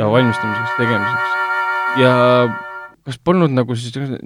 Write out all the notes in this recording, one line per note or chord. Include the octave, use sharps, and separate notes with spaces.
F#4 D5 A#5 F6